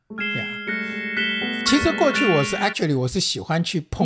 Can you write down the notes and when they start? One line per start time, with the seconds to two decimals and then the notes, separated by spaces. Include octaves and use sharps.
0.10 A3
0.18 G#3 F6 G#6 C7 E7 G7
0.67 G3 A3 F#6 A#6 C#7
0.92 G#3
1.16 G3 A3 F#6 B6 E7 G7
1.41 A3 B3
1.66 A#3 C#6 F6 A6
1.77 G3 A3
1.90 G#3
2.01 G#3
2.14 G#3 F#6 A6 D7 F7
2.58 G#3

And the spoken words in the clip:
yeah. 其实过去我是 actually 我是喜欢去碰。